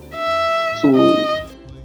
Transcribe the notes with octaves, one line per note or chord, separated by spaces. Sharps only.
E5
D#5